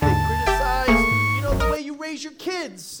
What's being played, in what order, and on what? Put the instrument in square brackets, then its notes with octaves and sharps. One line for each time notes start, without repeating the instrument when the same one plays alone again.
[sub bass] D#2 [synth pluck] G#2 D3 [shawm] A5
[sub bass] F#1 [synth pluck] G4 E5 G5
[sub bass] E1 [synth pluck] A3 A#3 G#4 [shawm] C#6
[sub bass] G#2
[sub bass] D#1 [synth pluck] A1 F#2
[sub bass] A#1 [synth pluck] A#4 [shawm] D#5